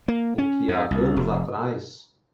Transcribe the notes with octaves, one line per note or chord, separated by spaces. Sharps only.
A#3
C#4
F2
C2
F1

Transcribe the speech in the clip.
o que há anos atrás